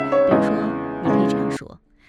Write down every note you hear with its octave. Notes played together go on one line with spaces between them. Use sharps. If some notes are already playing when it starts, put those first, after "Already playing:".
Already playing: C#2 C#3 G#3 E5
C#5
E2 C#3 G#3 D#5
E2 C#3 G#3